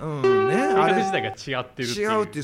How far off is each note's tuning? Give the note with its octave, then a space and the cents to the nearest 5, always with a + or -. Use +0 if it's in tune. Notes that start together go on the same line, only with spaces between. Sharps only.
G4 -30